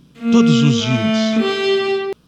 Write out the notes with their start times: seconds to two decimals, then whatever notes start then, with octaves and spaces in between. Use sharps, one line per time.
0.19 A#3
0.83 A3
1.40 G4